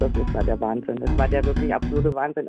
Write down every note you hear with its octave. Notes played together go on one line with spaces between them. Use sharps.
A#3
B3
C#4
C#4
D#4
C#4
D#4
C#4
B3
B3
C#3